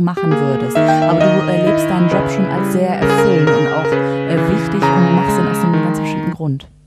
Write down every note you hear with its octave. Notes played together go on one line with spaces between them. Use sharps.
G4
A#3 G#4
D#3 E5
G5
E5
D#3 D#5
E4
C#3 B4
G3
C#3 A#4
G#4
A#4
C#3 A#4
A#4
C#3 B4
E3
C#3 A#5
G#3
D#3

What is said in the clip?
machen würdest. Aber du erlebst deinen Job schon als sehr erfüllend und auch äh, wichtig und machst ihn aus einem ganz bestimmten Grund.